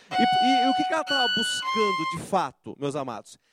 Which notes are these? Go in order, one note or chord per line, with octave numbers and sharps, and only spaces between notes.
F#5
F#6
C6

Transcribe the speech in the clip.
E, e, e o que, que ela estava buscando de fato, meus amados?